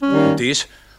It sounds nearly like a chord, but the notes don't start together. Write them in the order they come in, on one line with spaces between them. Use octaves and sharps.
C#4 G3 D#3 A#3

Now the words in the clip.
Und das?